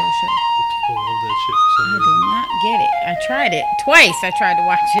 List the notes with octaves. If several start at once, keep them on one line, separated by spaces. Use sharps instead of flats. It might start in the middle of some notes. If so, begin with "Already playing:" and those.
Already playing: A#5
C6
A#5
G#5
C6
A#5
C6
D#6
F6
D#6
C6
C6
A#5
A#5
G#5
F5
D#5
F5
G#5
G#5
C6
A#5
G#5